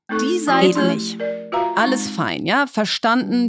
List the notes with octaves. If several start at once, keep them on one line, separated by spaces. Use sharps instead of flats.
A3 C4 D#4 A4 C#6
F3 C#4 E4 F#4 D5 C6
A3 E4 G4 C6
A#4 D5
F4 F#4 B4 E5 F5 A#5
G#3 C4 D#4